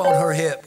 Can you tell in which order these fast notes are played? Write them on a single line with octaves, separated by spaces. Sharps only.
C#5 G5 B4